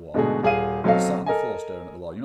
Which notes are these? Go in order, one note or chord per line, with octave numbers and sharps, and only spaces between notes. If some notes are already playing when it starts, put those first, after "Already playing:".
G#2 B2 D3 A3 F#4 G#4
D#1 G#4 F5 D#7
B1 F#3 C4 A4 D#5 F5
A4 A#4 D#5 G#5